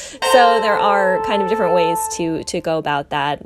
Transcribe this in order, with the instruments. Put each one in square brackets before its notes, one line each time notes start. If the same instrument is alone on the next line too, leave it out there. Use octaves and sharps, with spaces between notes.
[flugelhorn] A4 [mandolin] C5 A#5